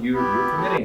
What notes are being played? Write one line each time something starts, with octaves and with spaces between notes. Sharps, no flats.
B3 E4 G4
A3 E4 G4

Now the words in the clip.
you're you're committing